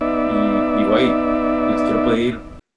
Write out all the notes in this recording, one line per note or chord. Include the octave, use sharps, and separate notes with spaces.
B3 D#4 D5 E5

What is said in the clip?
y digo, ahí, les quiero pedir